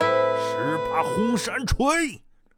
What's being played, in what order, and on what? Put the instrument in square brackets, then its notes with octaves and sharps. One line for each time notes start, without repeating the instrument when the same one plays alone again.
[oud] A2 C4 A4 [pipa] E4 [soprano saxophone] B4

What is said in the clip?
十八轰山锤！